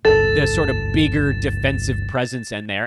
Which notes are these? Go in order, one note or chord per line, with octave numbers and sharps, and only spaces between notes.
G1 C#2 A4 A6 E7